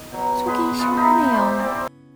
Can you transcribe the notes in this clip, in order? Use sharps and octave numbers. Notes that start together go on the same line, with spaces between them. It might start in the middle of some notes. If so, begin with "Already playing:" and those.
B2 F#3
B2 G#4 B4 C6
F4 G#4 E5 F#5
D#4 E4 A#5 B5
C5 D5
C4 D5